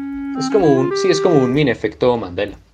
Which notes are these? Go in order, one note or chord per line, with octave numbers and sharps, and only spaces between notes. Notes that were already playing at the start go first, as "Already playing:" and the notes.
Already playing: C#4
C4
C#4
E4
F4
G4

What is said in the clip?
Es como un, sí, es como un mini efecto Mandela.